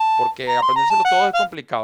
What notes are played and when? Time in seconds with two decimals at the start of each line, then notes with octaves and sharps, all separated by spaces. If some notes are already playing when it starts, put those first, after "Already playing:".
Already playing: A5
0.48 A#5
0.62 C6
0.76 A#5
0.90 A5
1.05 F#5
1.34 F5